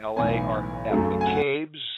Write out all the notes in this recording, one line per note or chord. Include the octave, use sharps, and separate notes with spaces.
B1 A2 E3 B3 G#5
F#2 C#3 F#3 A3
G#5
F#5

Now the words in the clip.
LA are at McCabe's.